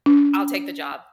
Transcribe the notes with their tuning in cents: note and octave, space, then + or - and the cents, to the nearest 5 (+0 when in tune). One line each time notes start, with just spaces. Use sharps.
D4 -40